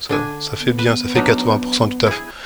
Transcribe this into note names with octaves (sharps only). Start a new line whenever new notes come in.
D3 D4 G#5
B3
B4
F#3 D4 D#4
E4 G#4